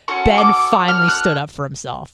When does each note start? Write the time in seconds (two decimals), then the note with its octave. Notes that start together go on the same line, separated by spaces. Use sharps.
0.08 C#4 F#4 A4 C#6
0.38 D6
0.88 F6
1.08 F#6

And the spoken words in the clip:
Ben finally stood up for himself.